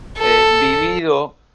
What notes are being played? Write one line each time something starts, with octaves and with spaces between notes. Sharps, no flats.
A4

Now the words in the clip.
eh, vivido